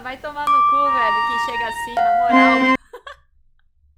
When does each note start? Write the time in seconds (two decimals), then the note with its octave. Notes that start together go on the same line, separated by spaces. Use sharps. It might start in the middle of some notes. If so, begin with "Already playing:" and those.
0.47 D6
0.91 A#5
1.97 F5 F#5
2.31 C4 C6